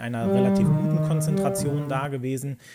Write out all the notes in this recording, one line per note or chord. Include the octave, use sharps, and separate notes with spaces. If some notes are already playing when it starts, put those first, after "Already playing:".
G3
D#3
G3
D3